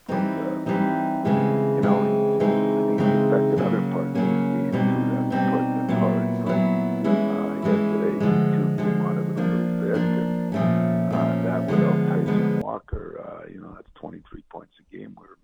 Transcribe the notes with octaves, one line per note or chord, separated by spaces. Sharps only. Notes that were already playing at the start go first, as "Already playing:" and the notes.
E3 G3 C4 D#4
E3 G3 C4 D#4
C#3 E3 G#3 C4
C#3 E3 G#3 C4
C#3 E3 G#3 C4 D#4
C#3 E3 G#3 C4 D#4
C#3 F#3 A#3 C#4
C#3 F#3 A#3 C#4
B2 G3 C4 D#4
B2 G3 C4 D#4
A#2 F#3 B3 E4
A#2 F#3 B3 E4
E3 G#3 C#4 E4
E3 G#3 C#4 E4
D3 F3 G#3
D3 F3 G#3
F3 A#3 D4
F3 A#3 D4
A#2 F3 A3 C#4
A#2 F3 A3 C#4
D3 F3 G#3 B3
D3 F3 G#3 B3